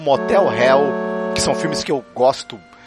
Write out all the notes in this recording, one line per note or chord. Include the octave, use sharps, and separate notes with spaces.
F#3 A3 C#5